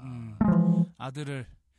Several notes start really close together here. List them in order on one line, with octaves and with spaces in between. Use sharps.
A3 G#3 F3 E3